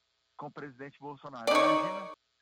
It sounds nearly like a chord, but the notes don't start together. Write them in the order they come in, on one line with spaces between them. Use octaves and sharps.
D5 D#4 C#5